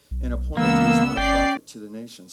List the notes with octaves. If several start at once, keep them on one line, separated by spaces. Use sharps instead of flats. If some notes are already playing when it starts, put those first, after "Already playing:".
B1
C#2 E3 A#3 B3 E6
G1 C#4 D5 G5 C7